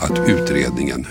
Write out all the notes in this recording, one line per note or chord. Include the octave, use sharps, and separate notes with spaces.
F3 B4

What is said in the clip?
att utredningen